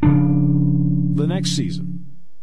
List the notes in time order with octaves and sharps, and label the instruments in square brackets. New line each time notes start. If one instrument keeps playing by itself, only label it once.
[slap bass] C#3 F3 D4